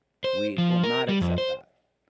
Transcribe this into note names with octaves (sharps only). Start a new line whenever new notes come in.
C5
F3
A#4
G3
F2
C5